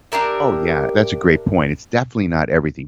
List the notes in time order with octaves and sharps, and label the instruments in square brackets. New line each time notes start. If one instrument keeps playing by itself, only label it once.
[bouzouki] D4 G4 A#4 E5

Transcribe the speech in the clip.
Oh, yeah, that's a great point. It's definitely not everything.